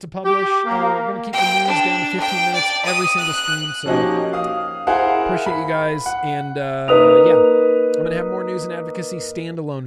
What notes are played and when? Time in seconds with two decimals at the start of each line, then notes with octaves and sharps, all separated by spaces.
0.25 G4
0.65 A#3
1.32 G5
1.66 D4
2.18 G5
2.52 D5
2.84 D#6
3.17 F#6
3.86 F3 A#3 C#4 D#4 F#4 G4
4.33 F5 D#6
4.87 E4 G#4 A#4 C5 F5 F#5
5.46 B5
6.06 F#5
6.88 A#3 D#4 B4 D#6 F7